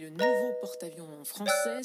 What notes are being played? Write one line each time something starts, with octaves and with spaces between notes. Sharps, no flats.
B4 D#5 A#5 A#6
C#5 D5 G5 E6 F#6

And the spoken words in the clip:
le nouveau porte-avions français